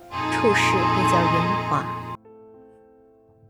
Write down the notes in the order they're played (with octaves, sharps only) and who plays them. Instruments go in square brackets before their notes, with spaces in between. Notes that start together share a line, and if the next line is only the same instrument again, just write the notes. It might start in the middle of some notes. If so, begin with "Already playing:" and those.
[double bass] F2 A#2 [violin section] D#4 G#4 A4 [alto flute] C6